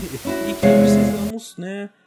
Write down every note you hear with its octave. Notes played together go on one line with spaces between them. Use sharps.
C#4 E4 F#4
E2 C3 G#3 C#5 F5